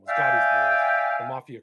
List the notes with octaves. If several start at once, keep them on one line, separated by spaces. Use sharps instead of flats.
D5 E5 F5 G5 G#5